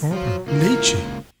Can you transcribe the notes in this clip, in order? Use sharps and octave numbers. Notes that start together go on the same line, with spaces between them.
F3 F#3 F4
C#2 A#3 E4 F4 A#4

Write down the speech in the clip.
compra. Leite.